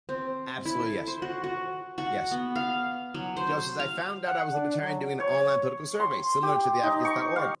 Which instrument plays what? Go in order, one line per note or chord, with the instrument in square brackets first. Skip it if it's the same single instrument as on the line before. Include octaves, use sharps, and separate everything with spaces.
[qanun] C4
E4
A4
C5
F#4
F#4
F#4
B3
F5
F#3
C5
F5
[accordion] F#5
D4
F#3
[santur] C#5
C6
G4
D#4
C#6
F5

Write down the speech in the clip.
Absolutely yes. Yes. Joe says, I found out I was libertarian doing an online political survey similar to the advocates.org.